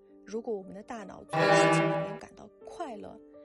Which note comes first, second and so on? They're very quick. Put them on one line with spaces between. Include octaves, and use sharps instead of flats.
D#3 E3 G3